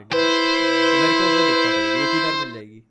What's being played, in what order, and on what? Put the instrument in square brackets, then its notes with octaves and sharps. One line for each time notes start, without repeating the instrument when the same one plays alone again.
[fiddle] E4 [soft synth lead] B4 [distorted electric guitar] C5